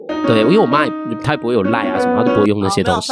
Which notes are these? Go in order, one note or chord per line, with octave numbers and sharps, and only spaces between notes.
D#4
C#4
C#4
D#4
C#4
C#4
B3
C#4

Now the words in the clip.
对，因为我妈也她也不会有赖啊什么，她都不会用那些东西。